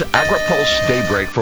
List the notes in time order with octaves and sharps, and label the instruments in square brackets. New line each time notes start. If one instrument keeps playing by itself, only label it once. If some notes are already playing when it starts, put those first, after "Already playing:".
[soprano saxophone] D#5 [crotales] A6 D#7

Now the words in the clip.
AgriPulse Daybreak for